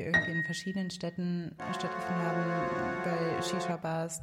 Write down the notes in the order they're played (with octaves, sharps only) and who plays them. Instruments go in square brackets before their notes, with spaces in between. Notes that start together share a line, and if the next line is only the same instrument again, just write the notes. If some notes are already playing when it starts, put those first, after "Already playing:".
[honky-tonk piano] A#6
[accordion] F3 A3 F4 F#4 C#5 F#5